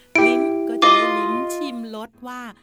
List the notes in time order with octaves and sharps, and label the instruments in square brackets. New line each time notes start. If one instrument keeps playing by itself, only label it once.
[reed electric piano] E4 G4 [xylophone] D7
[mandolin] F4 D#5 [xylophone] D6